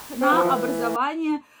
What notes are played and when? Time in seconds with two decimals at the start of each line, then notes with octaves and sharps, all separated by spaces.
0.21 C4
0.33 F3
0.45 E3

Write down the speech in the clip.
на образование